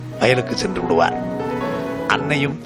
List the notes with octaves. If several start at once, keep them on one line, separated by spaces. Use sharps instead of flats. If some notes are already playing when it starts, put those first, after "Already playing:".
C#3 G#3 B3 D#5
F#5
E5
C#5
B4
B2 F#3 B3 A4
F#4
G#4
F#5
E2 C#3 F#3 B3 D#5
A4
B4
F#2 E3 A3 C#5
B4
B4
F#2 E3 G#3 B3 A4